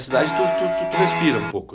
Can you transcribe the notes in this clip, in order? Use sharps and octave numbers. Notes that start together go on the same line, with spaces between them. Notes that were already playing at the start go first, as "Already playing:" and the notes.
E2
F#2
E2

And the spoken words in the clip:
cidade, tu, tu, tu, tu, respira um pouco,